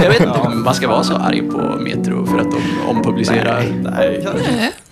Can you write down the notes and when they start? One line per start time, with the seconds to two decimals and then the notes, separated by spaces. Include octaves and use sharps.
0.22 G2 D3 A#3 D4
0.46 E6
0.56 B2 F#3 C#4 D6
0.73 F#6
0.90 B2 F#3 B3 D4 E6
1.07 D6
1.24 D3 A#3 D4
1.49 D6
1.58 D3 A#3 C#4 E6
1.92 B2 F#3 A#3
2.27 G2 E3 B3 D4 B5
2.61 G2 E3 A#3
2.95 D3 F#3 A#3 C#4 A#5
3.29 A#2 G3 C#4
3.63 G2 F#3 B3
3.97 G2 E3 G3 B3 D4 C#5
4.31 E2 C#3 E3 B3 D4